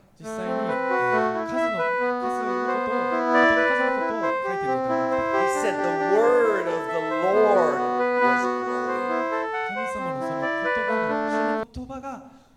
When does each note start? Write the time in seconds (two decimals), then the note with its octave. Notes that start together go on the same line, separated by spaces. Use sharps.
0.23 A3
0.46 C4
0.68 B4
0.90 F#4
1.12 A3
1.34 E4
1.56 E5
1.79 B4
2.00 B3
2.23 F#4
2.45 B3
2.68 C5
2.89 B3
3.12 E4
3.34 D5
3.56 B4
3.79 C4
4.00 E4
4.22 C5
4.44 G4
4.67 C4
4.89 E4
5.11 C5
5.33 G4
5.55 D4
5.77 G4
5.99 D4
6.22 C5
6.44 E4
6.66 A4
6.88 E5
7.10 C5
7.33 B3
7.55 F#4
7.77 B3
7.99 B4
8.21 B3
8.43 F#4
8.65 B3
8.88 C5
9.09 E4
9.32 A4
9.53 F#5
9.76 C5
9.99 C4
10.20 E4
10.42 D5
10.65 B4
10.87 A3
11.09 D4
11.31 A3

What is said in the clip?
実際に、えー数の数のことを人の数のことを書いているのではなくて He said the word of the Lord was growing. 神様のその言葉が主の言葉が